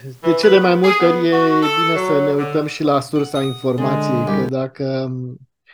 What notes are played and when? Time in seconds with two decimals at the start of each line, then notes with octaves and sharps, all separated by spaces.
0.24 E3
0.44 B4
0.59 B3
0.84 G#4
1.00 B3
1.32 F#4
1.63 A4
1.95 F#3
2.38 D3
3.16 F#5
3.35 D#6
3.78 D3 G#3 G#4
4.27 C2 G4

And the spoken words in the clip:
de ce de mai multe ori e bine să ne uităm și la sursa informației, că dacă um,